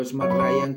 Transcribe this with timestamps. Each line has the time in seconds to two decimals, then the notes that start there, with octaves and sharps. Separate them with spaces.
0.21 F#3 C#5 C#6
0.30 B5
0.40 C#5 C#6